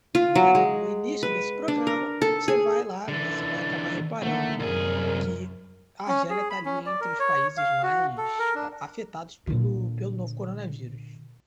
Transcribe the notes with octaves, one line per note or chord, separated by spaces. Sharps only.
F4
F#3
G#3
B4
D4
A#4
A4
G#4
D3 E3 A6
D3 D#3 A3 A#3 F#5
C2 F#2 G#4 A#4
C#4
G#4
B5
C#4
D5
A#4
C#5
F5
F#4
A4
A#4
D4
A#2 D3